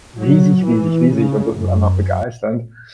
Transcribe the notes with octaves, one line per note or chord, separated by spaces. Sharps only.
F#3
E3
C#3
F#2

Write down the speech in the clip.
Riesig, riesig, riesig. Und das ist einfach begeisternd.